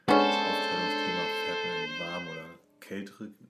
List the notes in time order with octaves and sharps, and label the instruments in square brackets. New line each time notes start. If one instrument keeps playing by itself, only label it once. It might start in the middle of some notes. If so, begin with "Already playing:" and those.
[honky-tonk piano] G#3 D4 C#5 [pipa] B3 C#4 [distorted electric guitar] A4 [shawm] C5